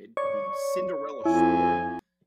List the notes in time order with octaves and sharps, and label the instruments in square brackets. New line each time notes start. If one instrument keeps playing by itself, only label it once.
[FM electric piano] C#5 D5 C#6
[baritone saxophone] F2 [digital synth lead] E4 [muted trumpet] G#5